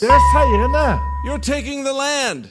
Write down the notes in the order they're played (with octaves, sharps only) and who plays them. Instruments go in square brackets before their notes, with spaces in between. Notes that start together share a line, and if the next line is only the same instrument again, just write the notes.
[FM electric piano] C#2 A#6 [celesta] B5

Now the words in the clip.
Dere er seirende. You're taking the land.